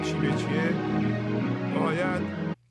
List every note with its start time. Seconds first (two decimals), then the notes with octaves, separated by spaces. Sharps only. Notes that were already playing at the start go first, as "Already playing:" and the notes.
Already playing: E2 D#3 G#3 D#4 F#4
0.27 A#2 F#3 D#4 F#4
0.63 E2 D#3 G#3
0.99 A#2 G#3 D#4
1.35 B2 F#3 C#4
1.72 E2 D#3 G#3 C#4
2.08 F#2 E3 G#3 D#4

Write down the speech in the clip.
چی به چیه. باید